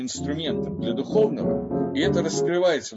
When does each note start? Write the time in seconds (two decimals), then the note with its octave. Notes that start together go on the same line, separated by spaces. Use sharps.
0.14 F2 D3 F3
0.46 C#2 C3 D#3 G3
0.77 B2 F#3 A3
1.08 D3 F#3 A#3 D#4
1.39 C#2 B2 F#3 A3
1.71 F#2 C#3 F3 A3 C4
2.02 D#2 D3 G3
2.32 D#3 G#3 C#4 F4 G#4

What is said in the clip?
инструментом для духовного, и это раскрывается